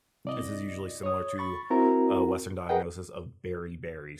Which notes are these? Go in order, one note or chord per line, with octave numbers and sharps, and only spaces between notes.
C2 D5 D#5
C#5 D#6
B5 C#6 A6
C4 E4 F#4 A#4 A#5
G#4 A#4 B4 D#5 F#5 G5